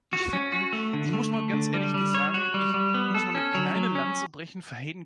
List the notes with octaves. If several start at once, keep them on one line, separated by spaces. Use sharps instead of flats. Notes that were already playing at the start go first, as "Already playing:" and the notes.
F#4
C#4
F#4
A3
D3
A3
A3
D3
G3
G3
C#5
F#4
G3
G3
B3
A4
C#4
F#3
F#3
C#4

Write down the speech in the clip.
Ich finde den, ich muss mal ganz ehrlich sagen, ich muss mal eine kleine Lanze brechen für Hayden